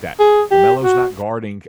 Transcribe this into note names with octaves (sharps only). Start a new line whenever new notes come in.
G#4
G4
F#4